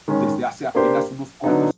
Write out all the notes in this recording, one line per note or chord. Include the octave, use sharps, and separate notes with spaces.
D#3 G#3 C#4
A#3 D4 G4 C5
D3 F#3 B3 D#4